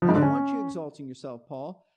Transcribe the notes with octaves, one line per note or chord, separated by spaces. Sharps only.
F3
G#2
D3
C#4